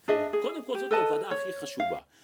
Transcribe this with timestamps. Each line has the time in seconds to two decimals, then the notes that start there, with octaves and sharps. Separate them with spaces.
0.08 D4 G#4 D#5 E5
0.33 G#4
0.75 G4
0.91 A4 B4 D#5 A5
1.31 C#5
1.80 F5